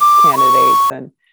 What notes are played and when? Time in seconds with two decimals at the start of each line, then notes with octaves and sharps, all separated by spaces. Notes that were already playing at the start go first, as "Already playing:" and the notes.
Already playing: D6
0.33 B5
0.37 C#6